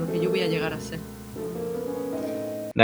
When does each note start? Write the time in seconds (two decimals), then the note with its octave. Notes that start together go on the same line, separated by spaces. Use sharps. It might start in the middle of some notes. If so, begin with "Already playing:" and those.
Already playing: D#2 D#3 G#3 C4
0.08 A3
0.20 A#3
0.58 C#2 B2 F#3
1.36 F#2 C#3 F3 A3
1.55 A#3
1.74 B3
1.87 C#4
2.13 A2 F#3 A3 C4 D#4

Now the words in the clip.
lo que yo voy a llegar a ser. De